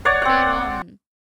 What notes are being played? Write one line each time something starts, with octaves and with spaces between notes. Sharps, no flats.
C#5 D5 F#5
C4 F#5